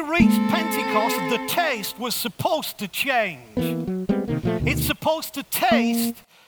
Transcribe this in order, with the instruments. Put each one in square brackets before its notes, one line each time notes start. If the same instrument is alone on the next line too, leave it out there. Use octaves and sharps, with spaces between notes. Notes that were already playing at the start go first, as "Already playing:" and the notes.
[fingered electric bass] G#3 A#3 [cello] C4 A4
[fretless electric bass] E3 G3 A#3 B3
F#3
G3 G#3 B3 C4
C3 D#3 A#3
A#2 F3 A3
D2 B2 D#3
[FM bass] A#3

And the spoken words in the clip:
reached Pentecost, the taste was supposed to change. It's supposed to taste